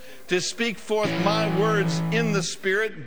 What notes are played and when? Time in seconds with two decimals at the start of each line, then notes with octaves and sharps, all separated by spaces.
1.05 E3 C#4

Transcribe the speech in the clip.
to speak forth my words in the Spirit,